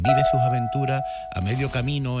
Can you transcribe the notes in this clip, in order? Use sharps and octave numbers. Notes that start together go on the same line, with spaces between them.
E5 F#5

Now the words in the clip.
vive sus aventuras a medio camino